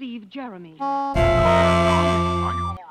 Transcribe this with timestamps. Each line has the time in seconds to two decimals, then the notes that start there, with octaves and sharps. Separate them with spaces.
0.80 C#4
1.15 E1 A#1 F2 F3 E5 F5
1.45 F2 A#4 D#5
1.64 D6